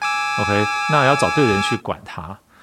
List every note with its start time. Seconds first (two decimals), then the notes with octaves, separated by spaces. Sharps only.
0.02 G#5 D6 E6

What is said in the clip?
OK，那要找对人去管他。